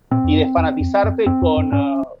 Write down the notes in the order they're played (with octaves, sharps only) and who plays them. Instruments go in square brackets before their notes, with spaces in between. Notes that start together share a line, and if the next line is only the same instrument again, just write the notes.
[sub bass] A#2 [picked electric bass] C4
[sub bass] F2
F#2
F2
F2
F#2
[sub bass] F#2 [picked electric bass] C4
[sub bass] F2
F#2
[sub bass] G#2 [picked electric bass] C#4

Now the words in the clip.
y de fanatizarte con uh,